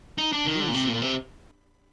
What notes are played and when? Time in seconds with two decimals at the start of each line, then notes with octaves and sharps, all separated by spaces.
0.18 D#4
0.32 D4
0.46 D#3
0.60 D3
0.69 A#2
0.74 C3
0.88 A#2
1.02 C3